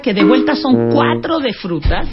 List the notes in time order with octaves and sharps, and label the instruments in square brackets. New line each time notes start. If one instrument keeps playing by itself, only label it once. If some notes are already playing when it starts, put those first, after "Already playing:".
[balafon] D#4 G#4
[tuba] A#2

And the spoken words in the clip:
que de vuelta son cuatro de frutas.